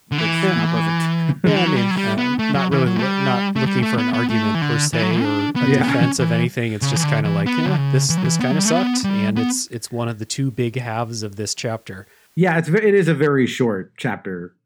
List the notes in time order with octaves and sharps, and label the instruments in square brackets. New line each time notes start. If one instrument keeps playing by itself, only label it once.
[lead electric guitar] D3
E3
D3
E3
F#3
G3
F#3
G3
B3
A3
F#3
E3
F#3
A3
G3
A3
G3
A3
B3
B3
A3
E3
D3
E3
F#3
E3
C#4
D4
B3
B3
C#4
E3
C#3
E3
D3
E3
B3
D3
C#3
E3
F#3
E3
B3
F#3
G3
A3
B3
G3
B3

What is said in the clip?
it's yeah. not perfect. yeah, I mean, uh, not really lo- not looking for an argument per se or a yeah. defense of anything. It's just kind of like, yeah, this this kind of sucked, and it's it's one of the two big halves of this chapter. Yeah, it's it is a very short chapter.